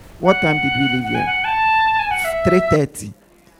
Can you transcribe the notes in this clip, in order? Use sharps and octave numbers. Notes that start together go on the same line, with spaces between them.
F#5
F#5
G#5
F#5
A5
G#5
F#5
E5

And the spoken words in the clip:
What time did we leave here? 3:30.